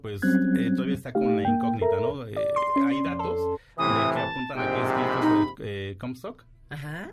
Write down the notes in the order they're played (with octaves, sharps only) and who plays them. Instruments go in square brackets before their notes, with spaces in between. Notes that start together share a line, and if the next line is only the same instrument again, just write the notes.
[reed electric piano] F#3 G3 C4 C#4 F#6 G#6
A3 D#4 G4 F5
A#3 G5
A4 A#4 E5 A#5
[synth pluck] D5
C6
C#4
F2
A4
[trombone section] A2 C3 E3 [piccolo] D#6
[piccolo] A5
[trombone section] A#1 G#2 C3 [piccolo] G5
[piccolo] B5
[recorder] D#4